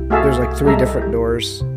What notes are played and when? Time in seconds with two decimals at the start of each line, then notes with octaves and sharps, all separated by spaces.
0.10 A3 F#4 G#4 E5 F5 A5
0.65 G3 G#3 A4 E5 A#5